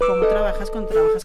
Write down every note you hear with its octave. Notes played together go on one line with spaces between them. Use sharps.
B4 D6 E6
A4 D#5
A4